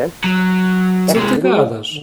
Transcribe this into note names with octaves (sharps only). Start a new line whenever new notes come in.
F#3
C3 G#3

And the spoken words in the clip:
Jak Co ty gadasz?